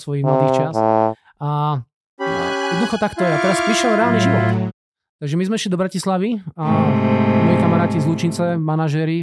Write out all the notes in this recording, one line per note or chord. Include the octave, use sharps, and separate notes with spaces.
C3
A2
C#4 G4 G#5 B5 F#6
E4 F4 C#6 D6 F6
A2 F#3
G#2 C3 A3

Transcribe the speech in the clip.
svojich mladých čas. A, a jednoducho takto je. A teraz prišiel reálny život. Takže my sme šli do Bratislavy a moji kamaráti z Lučince, manažéri,